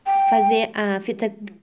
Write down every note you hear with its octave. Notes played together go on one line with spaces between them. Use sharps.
G5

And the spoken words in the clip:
fazer a fita